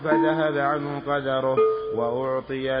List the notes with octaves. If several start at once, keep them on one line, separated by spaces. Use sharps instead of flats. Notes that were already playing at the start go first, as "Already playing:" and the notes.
E4
A4